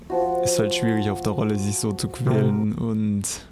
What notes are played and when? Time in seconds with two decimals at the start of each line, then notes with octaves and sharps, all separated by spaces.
0.10 F3 F#4
2.27 C3 A#4